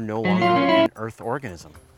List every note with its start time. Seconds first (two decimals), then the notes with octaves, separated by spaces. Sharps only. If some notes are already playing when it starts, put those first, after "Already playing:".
0.25 F#3
0.42 F4
0.56 C#4
0.69 E4